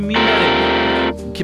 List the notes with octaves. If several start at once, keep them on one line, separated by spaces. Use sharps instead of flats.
A3 C4 F4 G4 A4 A#4